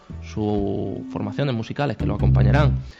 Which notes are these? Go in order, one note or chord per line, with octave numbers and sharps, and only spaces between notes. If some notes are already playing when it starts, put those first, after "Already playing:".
E2
C4
D2
C2